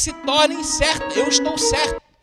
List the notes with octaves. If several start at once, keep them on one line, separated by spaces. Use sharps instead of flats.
E4
C#4
C#4
D#4
D#4
D#4 C#5
D#4 C#5
C#4 B4
C#4
D#4
A#4
E4 C#5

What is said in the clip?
se torne certa. Eu estou certo.